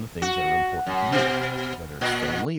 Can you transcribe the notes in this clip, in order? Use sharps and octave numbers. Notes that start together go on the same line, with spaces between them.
F#4
F#2
B2
A#2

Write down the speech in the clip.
the things that are important to you, whether it's family